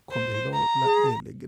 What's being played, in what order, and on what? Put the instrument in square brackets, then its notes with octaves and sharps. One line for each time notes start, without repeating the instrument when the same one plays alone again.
[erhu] C5
A#5
[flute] G#4